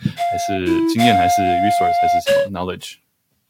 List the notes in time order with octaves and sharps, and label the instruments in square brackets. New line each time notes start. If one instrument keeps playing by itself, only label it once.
[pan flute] F5
E4
F5
C#5